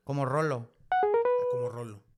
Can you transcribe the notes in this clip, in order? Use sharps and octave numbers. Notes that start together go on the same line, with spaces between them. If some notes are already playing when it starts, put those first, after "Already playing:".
F#5
G#4
A#4
B4